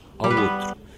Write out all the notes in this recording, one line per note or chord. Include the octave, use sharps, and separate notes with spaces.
G3
B4
B3